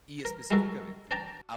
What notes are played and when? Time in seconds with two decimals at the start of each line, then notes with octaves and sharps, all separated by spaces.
0.25 A#4
0.51 G3 G#3 E4 F#4 A4 A#4
1.11 D4 D5 G5 A5 A#5